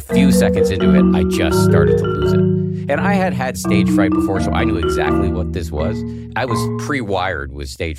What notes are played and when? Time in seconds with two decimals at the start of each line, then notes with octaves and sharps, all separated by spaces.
0.09 D#2 C#3 F#3 A#3 A#4
0.33 B4
0.57 A#4
0.80 D#2 C#3 F#3 A#3 F#4
0.98 E4
1.15 F#4
1.33 E4
1.51 G#2 D#3 F#3 F#4
1.69 G#4
1.87 A#4
2.04 F#4
2.22 G#2 D#3 F#3 F#4
2.93 E2 B2 F#3
3.64 E2 B2 F#3 E4
3.88 D#4
4.12 E4
4.35 D#2 C#3 E3 A#3
4.59 E4
4.83 F#4
5.06 D#2 C#3 E3 A#3 E4
5.78 A#2 A#3
6.48 A#2 A#3